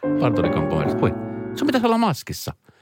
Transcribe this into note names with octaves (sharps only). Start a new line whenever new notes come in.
G1 G2 D3 C5
C5
A#1 A#2 G3 C#5
B1 A2 F#3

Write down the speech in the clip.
parturikampomerissa. Kui? Sun pitäisi olla maskissa.